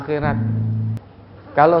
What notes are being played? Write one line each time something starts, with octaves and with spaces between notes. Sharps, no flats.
A2 E3 A3 B3